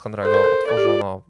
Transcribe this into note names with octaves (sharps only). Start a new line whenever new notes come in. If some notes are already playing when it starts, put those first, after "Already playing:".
A4 C5
A#4
A4
A4 D5
G4
F4